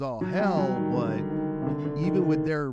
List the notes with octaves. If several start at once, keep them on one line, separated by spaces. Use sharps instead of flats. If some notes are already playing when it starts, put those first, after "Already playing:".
F#3
G3
F#3
D#3
D3
D#3
C3
D3
D3
D#3
D#3